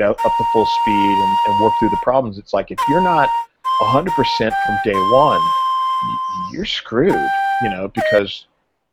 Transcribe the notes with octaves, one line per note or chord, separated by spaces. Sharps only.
A#5
C6
A#5
C6
A#5
G5
C6
A#5
G5
G5
D#5